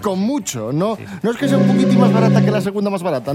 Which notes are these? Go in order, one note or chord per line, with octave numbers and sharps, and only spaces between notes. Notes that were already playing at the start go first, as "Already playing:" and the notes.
C#3 G3 F#4 C5 C#5